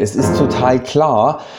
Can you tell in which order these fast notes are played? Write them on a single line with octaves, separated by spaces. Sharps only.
E2 G#2 F3 A3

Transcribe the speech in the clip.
Es ist total klar,